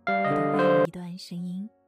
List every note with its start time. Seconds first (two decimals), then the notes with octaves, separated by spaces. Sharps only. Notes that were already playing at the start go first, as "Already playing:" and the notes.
0.07 G3 F5
0.25 D#5
0.30 D3
0.54 D3
0.59 C5